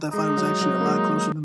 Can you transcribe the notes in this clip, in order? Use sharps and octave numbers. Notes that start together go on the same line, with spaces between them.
G#3 D#4
F#3
F#3
A#3
G#3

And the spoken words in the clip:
that fight was actually a lot closer than